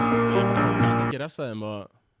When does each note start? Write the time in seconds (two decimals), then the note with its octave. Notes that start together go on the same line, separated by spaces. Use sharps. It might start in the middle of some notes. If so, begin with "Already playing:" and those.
Already playing: A#1 A#2 D6 D#6
0.12 A#3
0.35 G3
0.57 A#1
0.80 A#2